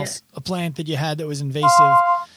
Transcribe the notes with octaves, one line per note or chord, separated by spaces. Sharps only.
F5 C6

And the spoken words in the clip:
else, a plant that you had that was invasive.